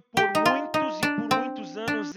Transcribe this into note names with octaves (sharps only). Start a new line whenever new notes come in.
G4
D#4
F4
D#4
D4
C4
D4